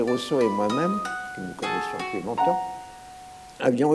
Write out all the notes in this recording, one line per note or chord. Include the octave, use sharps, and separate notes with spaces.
D5
B5
D#5 D#6
F#5
F#4 G#4 A4 A5
F#4
F#5 A#5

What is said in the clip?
Rousseau et moi-même, que nous connaissions depuis longtemps, avions